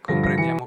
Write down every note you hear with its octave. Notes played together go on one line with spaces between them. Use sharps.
G2 D3 F3 A#6
A#6
E3 C#7